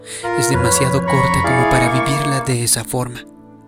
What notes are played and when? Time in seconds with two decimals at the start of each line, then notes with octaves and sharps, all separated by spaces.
0.23 F4 A#4
0.54 F2 B4 C#5
1.07 A#5 B5 C#6
1.44 E4 G#4 D5 F5 C#6
1.84 A#3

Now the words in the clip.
es demasiado corta como para vivirla de esa forma.